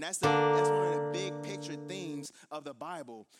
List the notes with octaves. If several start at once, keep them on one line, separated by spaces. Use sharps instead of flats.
D3 A#3 D4